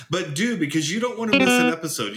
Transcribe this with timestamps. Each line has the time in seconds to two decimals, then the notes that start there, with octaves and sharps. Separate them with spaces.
1.33 C#4
1.40 C4
1.47 B3